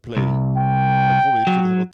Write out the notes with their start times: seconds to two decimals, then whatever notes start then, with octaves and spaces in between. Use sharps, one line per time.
0.17 C2
0.57 G5
1.47 F#3